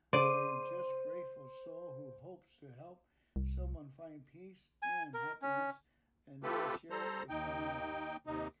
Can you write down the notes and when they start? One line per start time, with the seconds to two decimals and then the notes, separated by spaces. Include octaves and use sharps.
0.13 C#3 C5 D5 C6 D#7
3.36 C2
4.83 G#5
5.14 A#4
5.42 C#4
6.43 A3 C4 F4 G4 A4 B4
6.90 G3 A4 C5 A#5
7.29 D#2 D#4 G5
8.27 D#2 C3 D#4